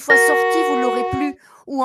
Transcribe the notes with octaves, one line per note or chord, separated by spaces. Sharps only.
F#4 A#4 A#6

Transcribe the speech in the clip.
fois sortie, vous l'aurez plus ou,